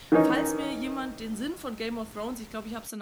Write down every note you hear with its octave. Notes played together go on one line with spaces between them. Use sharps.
D#3 E3 C#4 D#4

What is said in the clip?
falls mir jemand den Sinn von Game of Thrones, ich glaube, ich habe es in